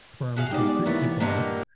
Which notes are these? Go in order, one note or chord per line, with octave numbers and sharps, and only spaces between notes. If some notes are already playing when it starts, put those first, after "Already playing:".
F#4 G#4 F5
G3 G#3 B3 D#4 G#4 D5 G5
E3 A#3 B3 E4 C#5 A6
G2 A#2 D3 D#3 A#3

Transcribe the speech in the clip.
firms with Greek people in it